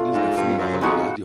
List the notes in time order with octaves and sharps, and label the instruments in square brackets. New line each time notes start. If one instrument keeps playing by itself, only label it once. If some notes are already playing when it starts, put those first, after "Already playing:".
Already playing: [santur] A3 D4 F4
[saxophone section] G#2
G2
F2
F#2
[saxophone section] F2 [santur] G#3 B3 D#4 F#4